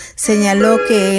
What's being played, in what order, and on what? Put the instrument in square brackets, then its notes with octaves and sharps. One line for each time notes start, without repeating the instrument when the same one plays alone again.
[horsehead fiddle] C#4 D5
[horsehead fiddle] G#4 G#5 [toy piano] B4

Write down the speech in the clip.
Señaló que